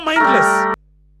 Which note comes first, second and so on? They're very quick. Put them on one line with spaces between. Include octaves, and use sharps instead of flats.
A#4 A3 G3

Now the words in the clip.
mindless.